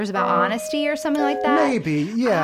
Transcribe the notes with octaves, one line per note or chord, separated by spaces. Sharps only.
F#3 B3 B4 D5 D6 D#6
D#5
G#4 C5 F#5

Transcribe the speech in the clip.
is about honesty or something like that. Maybe, yeah.